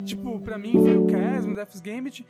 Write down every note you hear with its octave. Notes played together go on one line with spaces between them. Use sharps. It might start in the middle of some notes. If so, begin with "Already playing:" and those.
Already playing: G3
F#3 A3 D4